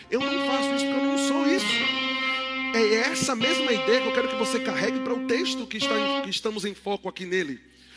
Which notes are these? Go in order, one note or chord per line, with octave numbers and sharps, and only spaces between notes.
C#4
G#3
A#3
C4
C4
C#4